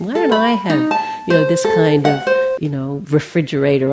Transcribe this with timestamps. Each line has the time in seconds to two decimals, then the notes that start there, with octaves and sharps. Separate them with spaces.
0.15 A4
0.32 B5
0.70 D#4
0.91 A5
1.30 C5
1.64 A4
2.05 F#5
2.27 C5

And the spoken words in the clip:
Why don't I have, you know, this kind of, you know, refrigerator?